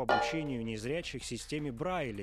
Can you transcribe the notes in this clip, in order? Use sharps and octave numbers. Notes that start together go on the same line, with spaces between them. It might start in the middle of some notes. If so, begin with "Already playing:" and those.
A#4 D5 G#5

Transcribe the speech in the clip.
обучению незрячих системе Брайля